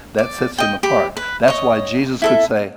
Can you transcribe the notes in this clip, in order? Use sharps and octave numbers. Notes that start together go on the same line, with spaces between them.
D5
D#5 G5
G4 B5
B4
C#5 D#5
E4 A4 E5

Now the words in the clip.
That sets him apart. That's why Jesus could say,